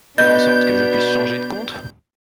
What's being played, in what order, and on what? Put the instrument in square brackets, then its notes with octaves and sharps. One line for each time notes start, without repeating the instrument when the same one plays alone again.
[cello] B2 D4 [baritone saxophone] B3 [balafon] D#5 [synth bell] G6